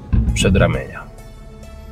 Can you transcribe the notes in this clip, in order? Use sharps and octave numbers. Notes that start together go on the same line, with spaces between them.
A#1 A2
A1
E1 D#2
A#2 D#3
C#4